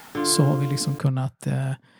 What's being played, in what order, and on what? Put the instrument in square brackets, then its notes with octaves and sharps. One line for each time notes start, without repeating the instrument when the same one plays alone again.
[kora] D3 F4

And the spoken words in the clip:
så har vi liksom kunnat eh,